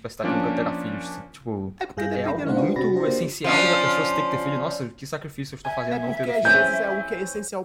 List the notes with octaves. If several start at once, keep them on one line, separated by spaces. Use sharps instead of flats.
F3 A#3 C#4 D4 D5
G2 G3 G#4 F5 G6 A#6
B5
G#3 D4 D#4 C5 F5 F#5
D4 F4 G4 B4
C3 F#4 B5 A6 A#6
D4 F4 G4 C5
F3 C#4 D4
E5 G#5
E3 C4 C#4 G6